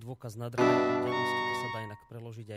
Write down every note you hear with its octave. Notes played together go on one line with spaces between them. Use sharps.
G2 B2 D4 E5
A#5 C#6